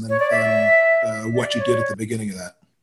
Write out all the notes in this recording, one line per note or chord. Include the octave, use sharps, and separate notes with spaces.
C#5
D5
E5
D5
C#5